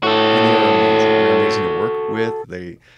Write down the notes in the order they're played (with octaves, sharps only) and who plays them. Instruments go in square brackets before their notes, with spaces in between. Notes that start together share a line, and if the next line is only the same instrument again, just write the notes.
[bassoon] A2 [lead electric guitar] F#4 A4